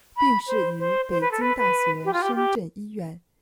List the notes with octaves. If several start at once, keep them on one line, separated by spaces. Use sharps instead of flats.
B5
C5
C5
C5
B4
A4
B4
B4
G4
F4
G4
G4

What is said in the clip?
病逝于北京大学深圳医院，